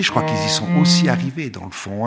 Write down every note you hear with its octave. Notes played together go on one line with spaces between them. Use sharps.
D#3
F3